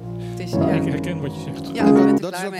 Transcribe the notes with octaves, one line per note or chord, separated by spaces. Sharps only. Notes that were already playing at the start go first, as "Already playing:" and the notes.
Already playing: A#1 A#2
G#1 F#2 E3 G#3 C#5
D#5
A#4 C#5
C#2 C#3 G#3 G#4
F#4 A#4